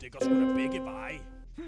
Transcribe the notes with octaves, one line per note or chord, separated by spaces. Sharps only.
C4